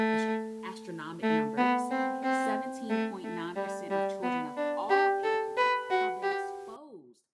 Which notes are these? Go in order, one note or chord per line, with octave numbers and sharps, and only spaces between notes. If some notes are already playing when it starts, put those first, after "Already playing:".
Already playing: A3
A3
B3
C4
C4
A3
A3
G3
G3
B3
D4
G4
A4
B4
F#4
G4